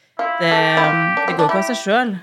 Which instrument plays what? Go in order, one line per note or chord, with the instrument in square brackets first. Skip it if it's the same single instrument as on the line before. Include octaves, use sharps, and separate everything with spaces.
[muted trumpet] E4 [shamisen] F4
[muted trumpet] G4 [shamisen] A4
[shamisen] E4
F4
D4
C4
D4
[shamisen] E4 [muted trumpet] G4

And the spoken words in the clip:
det, det går jo ikke av seg sjøl.